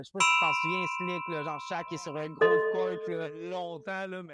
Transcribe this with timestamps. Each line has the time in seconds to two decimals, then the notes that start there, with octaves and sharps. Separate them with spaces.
0.20 B5 C6 E6 D7 E7 F7
2.41 A4 D#5 C6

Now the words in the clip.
Je sais pas si tu t'en souviens, Slick, là, genre Shaq est sur un gros court. Là. Longtemps, là, mais.